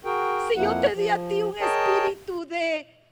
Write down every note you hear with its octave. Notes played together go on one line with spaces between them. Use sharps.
F#4 G#4 A#4 G5
F2 F3 A#3 E4 F#5
F3
G#4 A#4 C#5 D#5 G5 A5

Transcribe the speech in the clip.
Si yo te di a ti un espíritu de